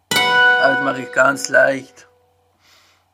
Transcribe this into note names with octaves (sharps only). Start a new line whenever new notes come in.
B4 F#5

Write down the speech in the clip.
Aber das mache ich ganz leicht.